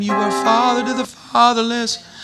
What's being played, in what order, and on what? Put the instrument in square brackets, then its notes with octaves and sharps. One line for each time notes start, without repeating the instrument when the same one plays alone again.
[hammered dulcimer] C4 G4 E5 G#5
G#4